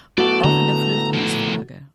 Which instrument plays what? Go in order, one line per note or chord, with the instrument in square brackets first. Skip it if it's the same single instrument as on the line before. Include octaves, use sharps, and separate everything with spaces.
[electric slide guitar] A2 B3 A4 [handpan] F#4 [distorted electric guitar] D5
[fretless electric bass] D3 [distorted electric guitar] A#5
[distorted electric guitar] F3 A#3